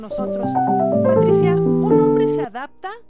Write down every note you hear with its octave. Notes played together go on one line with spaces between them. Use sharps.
D5
G3
D5
C3 G5
F#5
G3 F#5
E5
A2 D5
C5
E3 A4
G4
E3
B3
D3 A4